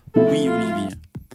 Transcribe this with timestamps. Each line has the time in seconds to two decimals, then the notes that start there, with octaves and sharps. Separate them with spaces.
0.14 C3 F3 A3 E4 A4
0.47 F4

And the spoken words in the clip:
Oui, Olivier.